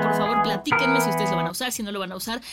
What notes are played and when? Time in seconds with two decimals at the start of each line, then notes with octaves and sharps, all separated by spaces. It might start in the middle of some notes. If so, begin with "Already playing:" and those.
Already playing: E3 G#3 B3
0.26 G#4
0.72 E3 B3 A#4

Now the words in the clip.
Por favor, platíquenme si ustedes lo van a usar, si no lo van a usar.